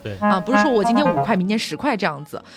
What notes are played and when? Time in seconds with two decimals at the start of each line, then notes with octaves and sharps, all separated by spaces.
0.22 G#3
0.53 G#3
0.84 A#3
0.95 G#3
1.05 F3
1.16 C#3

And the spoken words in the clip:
对啊，不是说我今天五块，明天十块这样子。